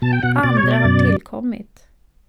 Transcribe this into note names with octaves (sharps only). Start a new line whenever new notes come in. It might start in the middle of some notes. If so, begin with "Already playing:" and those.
B2 A5
G5
B2 F#5
B2 D5
C#5
B2
D5
F#2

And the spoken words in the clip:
Andra har tillkommit.